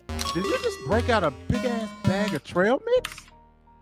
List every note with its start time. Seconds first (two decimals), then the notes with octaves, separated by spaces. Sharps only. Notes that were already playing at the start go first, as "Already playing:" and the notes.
0.09 D#2
0.25 C#6
0.44 G4
0.92 F2
1.54 G#3
2.04 G3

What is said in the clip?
did you just break out a big ass bag of trail mix?